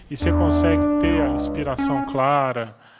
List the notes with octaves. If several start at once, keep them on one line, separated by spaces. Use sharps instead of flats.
E2 D4
C#2
C#4